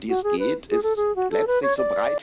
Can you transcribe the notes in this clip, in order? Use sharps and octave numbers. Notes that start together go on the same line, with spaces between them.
F#4
G#4
B4
G#4
A4
G#4
F#4
A4
B4
C#5
D5